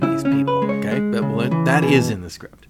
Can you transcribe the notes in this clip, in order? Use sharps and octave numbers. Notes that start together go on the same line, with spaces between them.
C#3 E4
C#4
C#3
B4
G#3
C#5
G#3
C#3
E3
B2 G#4